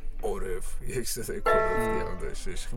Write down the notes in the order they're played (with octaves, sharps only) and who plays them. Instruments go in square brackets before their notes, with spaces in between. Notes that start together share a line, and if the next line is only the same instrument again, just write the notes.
[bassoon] A3 [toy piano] B4 D#5 E5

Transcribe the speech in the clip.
عارف. یک صدای کلفتی هم. داشتش.